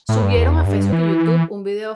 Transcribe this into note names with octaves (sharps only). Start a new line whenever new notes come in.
A2
G2
E2
G2
E3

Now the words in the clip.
Subieron a Facebook y YouTube un video